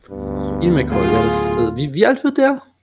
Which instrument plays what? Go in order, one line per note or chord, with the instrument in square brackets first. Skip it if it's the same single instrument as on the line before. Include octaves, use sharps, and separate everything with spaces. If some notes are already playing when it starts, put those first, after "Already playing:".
[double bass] D2 B3 [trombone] G2
[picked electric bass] A2 F#3 [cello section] F4 [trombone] G#4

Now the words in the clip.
So. Ian McCall, ja, das. Äh, wie, wie alt wird der?